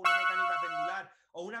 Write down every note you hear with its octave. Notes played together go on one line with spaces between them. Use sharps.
F5 C#6 E6 F#6